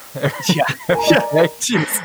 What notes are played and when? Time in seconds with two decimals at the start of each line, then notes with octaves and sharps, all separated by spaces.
0.90 A#4
0.94 G#5
0.99 A#5
1.03 D#5
1.07 D5